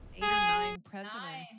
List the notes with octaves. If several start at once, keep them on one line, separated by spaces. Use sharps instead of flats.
G#4